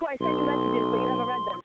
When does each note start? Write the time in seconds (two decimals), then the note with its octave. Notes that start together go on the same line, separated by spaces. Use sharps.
0.21 B1 C6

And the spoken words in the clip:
I send you messages, but you haven't read them,